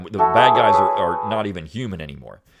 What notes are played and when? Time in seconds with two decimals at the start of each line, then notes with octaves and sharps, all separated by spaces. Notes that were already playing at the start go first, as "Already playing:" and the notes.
0.18 A3 E4 F#4 A4
0.36 G#4 B4
0.55 A4 C#5
0.73 G#4 B4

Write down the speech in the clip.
The bad guys are, are not even human anymore;